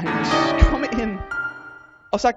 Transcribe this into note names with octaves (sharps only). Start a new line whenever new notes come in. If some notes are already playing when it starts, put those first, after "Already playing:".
E2 A2 D3
C#4 E4 G4 D5 D#5
G4
F6